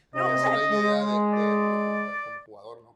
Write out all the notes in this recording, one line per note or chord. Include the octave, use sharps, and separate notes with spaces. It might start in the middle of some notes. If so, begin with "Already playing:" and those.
C3 D#5
G#3
D5